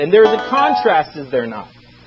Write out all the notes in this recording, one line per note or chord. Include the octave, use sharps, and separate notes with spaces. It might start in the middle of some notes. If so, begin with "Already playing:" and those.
E4 A4 D5 F#5
B3
G#5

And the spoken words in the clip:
And there is a contrast, is there not?